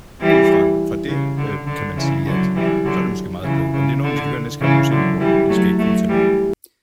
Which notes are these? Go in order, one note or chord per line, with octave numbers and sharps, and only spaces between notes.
E3 G3
C#3
D3
D3
C#3 E3
D3 F#3
E3 G3
D3 F#3
C#3 E3
C#3
D3
C#3 E3
D3 F#3
E3 G3
F#3 A3
F#3 A3
E3 G3